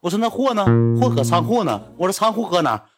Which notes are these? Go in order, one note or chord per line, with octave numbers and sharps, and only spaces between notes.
A#2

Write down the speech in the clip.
我说那货呢？货搁仓库呢。我说仓库搁哪？